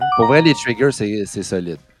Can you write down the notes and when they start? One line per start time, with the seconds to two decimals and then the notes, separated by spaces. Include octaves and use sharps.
0.01 F#5
0.12 D6
0.22 A#5